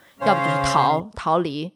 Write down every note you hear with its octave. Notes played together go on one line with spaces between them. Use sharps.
C#3 C#4 C5 C#5 F5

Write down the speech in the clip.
要不就是逃逃离。